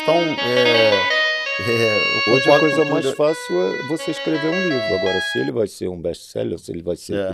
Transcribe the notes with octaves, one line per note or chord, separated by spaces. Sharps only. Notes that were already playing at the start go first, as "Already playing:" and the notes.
Already playing: D#4
C#4
C#4
D#4
C#4
B4
D#5
C#5
B4
C#4
C#4
E4
C#5
E5
G#5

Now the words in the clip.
Então, é, é, Hoje a coisa mais tudo. fácil é você escrever um livro. Agora, se ele vai ser um best-seller, se ele vai, ser, É.